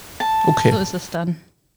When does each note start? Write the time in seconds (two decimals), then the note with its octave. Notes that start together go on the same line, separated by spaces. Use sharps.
0.20 A5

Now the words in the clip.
Okay, so ist es dann.